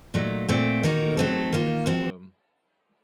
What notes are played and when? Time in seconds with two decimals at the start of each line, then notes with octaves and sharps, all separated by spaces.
0.14 A#2 F#3 A3 D#4
0.49 A#2 A3 C4
0.83 D#3 A#3 D#4 F#4 A#4
1.17 F#3 A3 C4 D#4 A4
1.53 D#3 A#3 F4
1.86 F3 C4 F#4